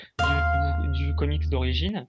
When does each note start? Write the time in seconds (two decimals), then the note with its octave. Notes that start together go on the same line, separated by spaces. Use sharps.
0.19 D#2 F5 C6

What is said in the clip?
du, du comics d'origine.